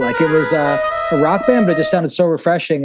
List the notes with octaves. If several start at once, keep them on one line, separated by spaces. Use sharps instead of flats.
B4
A#4
G#4
B4
D#5
D#5
E5
D#5
D#5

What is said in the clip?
Like it was uh, a rock band, but it just sounded so refreshing.